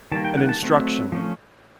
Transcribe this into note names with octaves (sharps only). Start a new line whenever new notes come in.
D#3 G3 A#3 A5
G5
F#5
A5
F#3 A3 C4
F3 A3 C#4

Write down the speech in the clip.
and instruction.